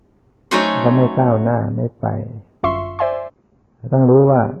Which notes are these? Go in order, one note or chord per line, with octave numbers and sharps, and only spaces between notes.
F#3 A3 C#4 D#4 F#4 C5
G1 F#2 F4 E5 C6 C#6
C5 D5 E5 G#5 C6